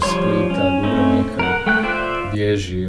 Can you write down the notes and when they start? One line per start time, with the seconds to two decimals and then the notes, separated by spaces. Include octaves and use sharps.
0.02 F3 G3 C#5 C6
0.50 C#4
0.83 A3 C4 C#4 D#4
1.39 A#4 F#5
1.66 A3 G5 F#6
1.83 F4 C5 D5 E5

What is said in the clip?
Splita, Dubrovnika, bježi